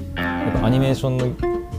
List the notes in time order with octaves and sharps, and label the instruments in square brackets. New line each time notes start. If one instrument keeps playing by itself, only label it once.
[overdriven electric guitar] F2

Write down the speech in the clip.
やっぱアニメーションの